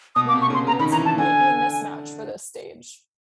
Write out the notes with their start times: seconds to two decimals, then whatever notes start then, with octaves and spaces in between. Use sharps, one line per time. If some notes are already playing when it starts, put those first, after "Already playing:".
0.16 B2 D#6
0.28 D6
0.33 C3
0.41 C#6
0.50 C#3 C6
0.67 C#3 A#5
0.79 D#3 B5
0.92 E3 A#5
1.05 D#3 A5
1.18 D3 G#5